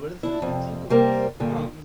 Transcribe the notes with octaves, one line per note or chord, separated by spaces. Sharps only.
D4 E4
F2 C3
C3 G3 A#3 A#4 C5
G2 A#2 D3